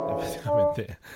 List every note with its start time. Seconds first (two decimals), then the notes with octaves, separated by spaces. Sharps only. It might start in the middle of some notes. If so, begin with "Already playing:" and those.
Already playing: D2 C#3 E3
0.16 E4
0.46 D4